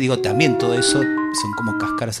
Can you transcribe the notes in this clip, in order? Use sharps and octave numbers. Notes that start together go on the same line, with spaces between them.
F#4
F5
E4
G4
F#6
D#4
A#6
C6
B5
F6
D#4
D6